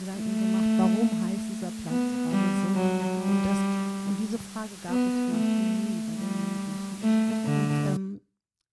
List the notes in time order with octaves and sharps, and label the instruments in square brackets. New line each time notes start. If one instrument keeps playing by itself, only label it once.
[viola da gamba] A3
B3
G3
F#3
G3
B3
A3
G3
A3
D3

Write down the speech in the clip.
Gedanken gemacht, warum heißt dieser Platz gerade so? Und, das, und diese Frage gab es zum Beispiel nie bei den Jugendlichen. Und ähm,